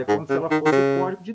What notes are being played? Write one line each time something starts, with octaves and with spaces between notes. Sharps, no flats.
G#2
C#3
D#3
D#3
C#3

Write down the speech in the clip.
é como se ela fosse o código de